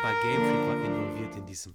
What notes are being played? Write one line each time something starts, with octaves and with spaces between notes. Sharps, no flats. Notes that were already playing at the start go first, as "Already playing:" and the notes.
Already playing: A#4
D3 F3 A#3 D4
F3 A3 D4